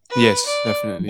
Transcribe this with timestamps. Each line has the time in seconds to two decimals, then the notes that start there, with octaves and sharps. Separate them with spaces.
0.10 B4
0.45 D5